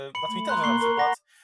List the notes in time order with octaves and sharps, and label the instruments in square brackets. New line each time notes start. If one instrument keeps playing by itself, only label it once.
[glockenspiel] B5 C#7 F#7
[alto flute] A3
[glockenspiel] A#5 C6 F#6
[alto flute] A#3 [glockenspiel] C#6 C7 G7
[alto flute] A#4 [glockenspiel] A#5 C#6
[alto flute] F#5 [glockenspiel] A#5 A#6